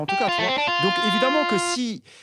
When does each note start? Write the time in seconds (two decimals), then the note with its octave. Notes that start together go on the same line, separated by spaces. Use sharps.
0.09 G4
0.29 F4
0.38 A3
0.48 C4
0.58 D4
0.67 F4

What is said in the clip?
en tout cas, tu vois. Donc évidemment que si